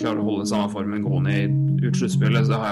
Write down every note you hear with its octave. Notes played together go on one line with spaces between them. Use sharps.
D#4
G#3
G#3
G#3
D#4
C#3
D#4
C#3
F#3
F#3
C#3
C#3